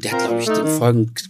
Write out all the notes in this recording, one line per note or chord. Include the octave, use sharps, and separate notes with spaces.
C4 F4 A#4
A#2
A3 D#4
D#3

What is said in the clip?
Der hat, glaube ich, dem folgen,